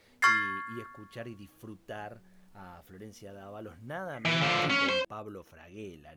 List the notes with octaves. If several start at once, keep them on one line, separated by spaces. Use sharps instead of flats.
C#6 F6 G#6 A6 C7
E3
D3 F3
C#4
C5